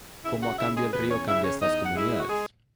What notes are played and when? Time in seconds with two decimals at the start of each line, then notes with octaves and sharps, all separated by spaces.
0.24 C#3 E4 E5
0.42 F#4 F#5
0.58 C#3 E4 E5
0.76 G#3 G#4
0.93 E2 B3 B4
1.10 C#4 C#5
1.27 C#3 E4 E5
1.44 C#4 C#5
1.61 E2 D#4 D#5
1.85 F#5
1.95 G#3 E4 E5
2.20 F#4
2.30 G#3 G#4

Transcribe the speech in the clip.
cómo a cambio el río cambia estas comunidades.